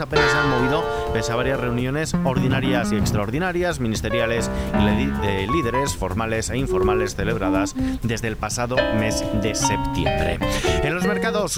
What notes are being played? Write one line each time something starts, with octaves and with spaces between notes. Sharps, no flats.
A#2 A4
F3
C#3 F#3
A#2 C#3 E3 F#3
F#3 B3 D4
G#3
F2 A#2 C#3
C#5
C2
C#2
A4
C#6
B5
F#4
E3
D4
C4
C#4 D#4 E4 C5 D5 D#5
C3 C#4 A#5
G3 D#5 G5
G2 D4 C5
F4 F#4 A4 E5
F#3 A#4